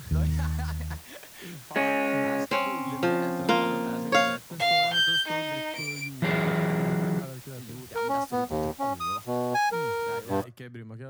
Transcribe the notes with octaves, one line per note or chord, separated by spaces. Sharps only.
D#2
G#3 C#4
C4 C#4
F3
A#3 F4
C#5 F5
F5
G6
D#4
D7
E3 F#3 G#4
A#4
C#4
B3
D#2
C#4
D#6
B2
G#5
A#4
G2